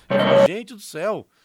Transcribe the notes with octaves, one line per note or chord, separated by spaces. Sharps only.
C3 G3 C#5
D#5
C#5